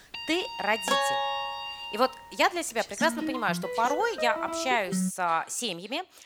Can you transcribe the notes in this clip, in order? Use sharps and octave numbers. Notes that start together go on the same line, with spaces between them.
A#5
C#5 G#5
A#3
D#4
C6
F3
B4
B4
C5
D#5
E4
E4
G4
F#3